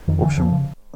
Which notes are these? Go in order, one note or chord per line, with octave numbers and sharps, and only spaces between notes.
F2 D#3
D3 E3
F2 F3
C#3